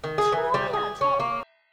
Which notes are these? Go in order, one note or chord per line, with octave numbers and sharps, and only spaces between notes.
D#3
G#4
E3
G3
G#4
C#4
A#3